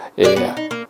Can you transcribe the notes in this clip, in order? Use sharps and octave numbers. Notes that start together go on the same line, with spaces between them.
D4 G#4 D5
B3
D#4
A#3